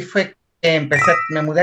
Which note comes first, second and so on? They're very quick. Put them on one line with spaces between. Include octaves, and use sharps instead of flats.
A#6 D7 B6 E6 D#6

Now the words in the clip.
fue que empecé, me mudé